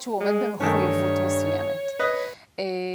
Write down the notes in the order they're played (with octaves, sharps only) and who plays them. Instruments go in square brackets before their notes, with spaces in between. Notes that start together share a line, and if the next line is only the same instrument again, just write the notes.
[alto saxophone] G#3
[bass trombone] G2 [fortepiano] D#3 A3 C#4 [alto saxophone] C#5
[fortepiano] B4 D#5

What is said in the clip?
שהוא עומד במחויבות מסוימת. אה,